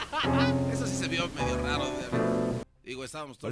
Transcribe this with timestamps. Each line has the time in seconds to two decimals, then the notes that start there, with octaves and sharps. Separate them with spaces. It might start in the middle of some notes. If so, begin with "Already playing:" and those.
0.24 F2 C3 C#4 G#4 C5
1.38 D2 B2 B4 G#5
1.77 D4 E4 F#4
2.12 B2 F3 A3 D4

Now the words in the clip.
Eso sí se vio medio raro, Diablito. Digo, estábamos todos.